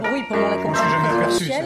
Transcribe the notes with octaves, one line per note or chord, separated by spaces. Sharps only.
A#4
F#2
C5 E5 A#5
A#2